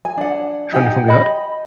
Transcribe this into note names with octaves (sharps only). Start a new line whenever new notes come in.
G#5
D4 F#5
D#4 G4 F#5 G#5
D#5 B5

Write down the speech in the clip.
Schon davon gehört?